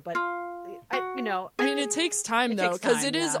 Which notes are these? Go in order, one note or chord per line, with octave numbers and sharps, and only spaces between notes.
F4
F#4
G#4